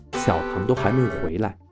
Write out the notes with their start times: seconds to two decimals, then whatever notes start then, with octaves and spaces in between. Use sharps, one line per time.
0.13 B3 C4 G4 A4
0.77 C#3 G3 A3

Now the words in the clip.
小唐都还没有回来。